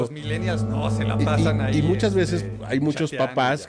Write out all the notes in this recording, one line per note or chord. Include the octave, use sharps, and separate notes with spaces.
G#1 A2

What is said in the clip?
los millennials no se la Y- y- pasan y, ahí. muchas veces este, hay muchos papás ya.